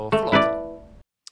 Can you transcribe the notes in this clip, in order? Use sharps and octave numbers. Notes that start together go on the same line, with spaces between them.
A3
E4 B4 D5